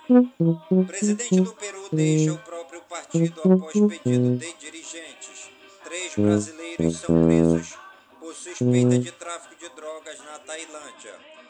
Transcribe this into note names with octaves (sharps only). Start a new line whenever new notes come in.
B3
E3
F#3
G#3
F#3
D#3
E3
F#3
G#3
B2
G#2
E2
E2
B2